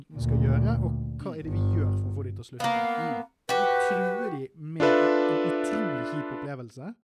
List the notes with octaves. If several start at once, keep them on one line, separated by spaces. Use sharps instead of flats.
D2 A#2
G1
A#3 B3 F5
F#4 G4 B4
D4 F4 A4 B4 E5